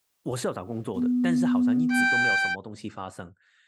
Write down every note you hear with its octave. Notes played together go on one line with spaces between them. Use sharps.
B3
G5